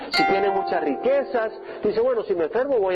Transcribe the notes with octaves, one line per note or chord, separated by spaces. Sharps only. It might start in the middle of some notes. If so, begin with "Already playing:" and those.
F4 G4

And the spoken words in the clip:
Si tiene muchas riquezas, dice, bueno, si me enfermo voy